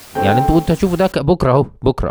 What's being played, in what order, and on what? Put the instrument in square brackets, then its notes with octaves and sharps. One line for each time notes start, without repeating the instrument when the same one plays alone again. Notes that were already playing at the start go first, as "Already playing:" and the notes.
[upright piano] D3 A3 C4 G5